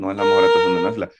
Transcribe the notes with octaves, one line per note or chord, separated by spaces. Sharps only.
A#4